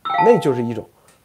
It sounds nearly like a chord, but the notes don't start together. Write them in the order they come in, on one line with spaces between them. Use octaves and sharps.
E6 G5 F5 A5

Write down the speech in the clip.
那就是一种